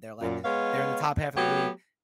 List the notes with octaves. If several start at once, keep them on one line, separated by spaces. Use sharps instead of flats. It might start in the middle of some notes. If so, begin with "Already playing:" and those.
F#2 A#2
G#3 B3 C#5 F5
F#3 A3 B3 F#4 G4